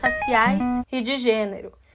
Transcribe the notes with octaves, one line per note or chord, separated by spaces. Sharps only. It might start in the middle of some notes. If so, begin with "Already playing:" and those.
D#5
G#5
A5
G3
B3